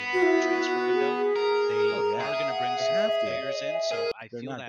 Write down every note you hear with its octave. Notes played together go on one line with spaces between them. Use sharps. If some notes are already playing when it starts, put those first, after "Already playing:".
Already playing: B3
F#4
E4
F#4
G#4
A#4
G#4 E5
F#5
E5
D#5
E5
C#5
D#5
E5
G#4 A#4